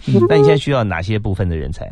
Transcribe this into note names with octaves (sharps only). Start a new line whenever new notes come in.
G3
F4
G#4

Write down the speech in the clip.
嗯，那你现在需要哪些部分的人才？